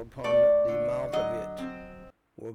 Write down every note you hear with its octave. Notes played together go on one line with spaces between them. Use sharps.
A3 D5
D3
F#3 D#5
C4